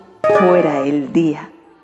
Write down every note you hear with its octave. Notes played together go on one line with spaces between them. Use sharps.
D#5
G#4
D5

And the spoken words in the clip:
fuera el día.